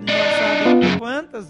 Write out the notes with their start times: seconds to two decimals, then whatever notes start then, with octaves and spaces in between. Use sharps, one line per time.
0.08 D4 D#4
0.65 B3 F4
0.83 F#2 C#3